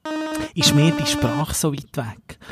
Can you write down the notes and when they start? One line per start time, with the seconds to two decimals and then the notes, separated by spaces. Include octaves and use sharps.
0.05 D#4
0.61 D4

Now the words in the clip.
ist mir die Sprache so weit weg.